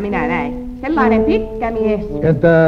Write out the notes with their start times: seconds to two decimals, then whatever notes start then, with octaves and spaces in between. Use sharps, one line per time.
0.11 B3
0.97 A3
1.81 G#3
2.10 D3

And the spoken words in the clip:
minä näin. Sellainen pitkä mies. Entä